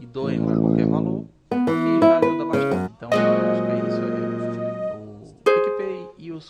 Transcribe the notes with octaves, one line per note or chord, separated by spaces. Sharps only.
A1
B3
E3
E4
B4
C#3
F#2
A#2 F#3 G#3 C4 D#5
G#4 C5